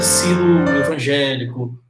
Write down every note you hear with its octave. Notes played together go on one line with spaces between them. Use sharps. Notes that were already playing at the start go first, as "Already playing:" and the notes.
Already playing: F#2 D#3 G3 A#3 A4 C5
D5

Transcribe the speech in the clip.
silo evangélico,